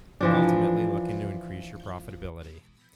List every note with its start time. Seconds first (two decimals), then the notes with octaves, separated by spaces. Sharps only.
0.21 E3 F3 D4